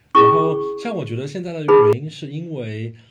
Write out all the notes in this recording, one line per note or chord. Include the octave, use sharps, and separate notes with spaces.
C#4 E4 G#4 C#6
D#4 G#4 B4 B5